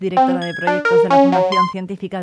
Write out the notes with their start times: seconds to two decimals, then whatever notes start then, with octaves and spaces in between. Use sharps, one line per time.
0.17 C4
0.42 G#6
0.67 D4
0.85 A#4
1.10 C#4
1.32 F#3
1.52 C6